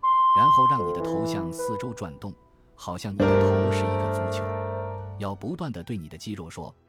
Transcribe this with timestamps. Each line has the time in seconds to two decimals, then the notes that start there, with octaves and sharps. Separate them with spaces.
0.03 C6
0.78 F2
1.00 E3
1.59 B4
3.20 G2 A3 D4 A#4 C5